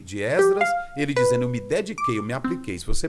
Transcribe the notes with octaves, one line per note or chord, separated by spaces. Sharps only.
G4
F5
B4
D6
C4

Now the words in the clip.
de Esdras, ele dizendo, eu me dediquei, eu me apliquei. Se você